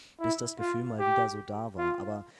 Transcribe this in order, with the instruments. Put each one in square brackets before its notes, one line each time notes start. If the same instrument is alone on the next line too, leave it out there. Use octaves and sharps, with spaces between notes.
[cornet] E4
F4
G4
F4